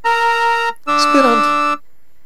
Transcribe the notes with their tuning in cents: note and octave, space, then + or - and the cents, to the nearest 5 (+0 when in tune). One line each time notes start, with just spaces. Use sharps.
A#4 +0 A#5 -10 E6 +0
D4 +0 E6 +0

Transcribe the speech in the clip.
Esperando.